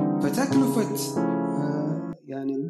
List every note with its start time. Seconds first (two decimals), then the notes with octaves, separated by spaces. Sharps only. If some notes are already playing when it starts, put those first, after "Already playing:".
Already playing: D3 E3 G3 C4 D#4
0.50 C#3
1.16 F3 A3 C#4 E4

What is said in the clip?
فتكلفة آه، يعني